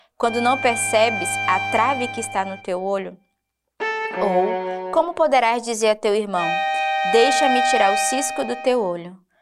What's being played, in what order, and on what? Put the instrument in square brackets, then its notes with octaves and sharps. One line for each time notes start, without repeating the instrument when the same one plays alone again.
[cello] G#2 G5
[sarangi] A4
F#3
[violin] D#5 G5